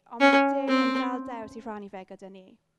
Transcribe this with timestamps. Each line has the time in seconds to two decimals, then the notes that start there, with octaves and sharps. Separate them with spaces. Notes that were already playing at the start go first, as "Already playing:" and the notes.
0.20 C#4
0.68 C4